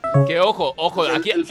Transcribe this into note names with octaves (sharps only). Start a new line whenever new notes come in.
E5
C#3 C#5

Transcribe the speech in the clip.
Que ojo, ojo, aquí